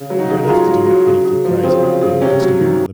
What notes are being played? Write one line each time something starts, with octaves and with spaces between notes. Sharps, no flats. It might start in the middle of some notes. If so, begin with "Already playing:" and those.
Already playing: C#3
F#3
D#4 F#4
C#3
A#4
F#3 F4 G#4
F#3
F#3
C#3
C#3
F3
C#3 C4
C#3
C#3
C3 C#4
F#3
D#3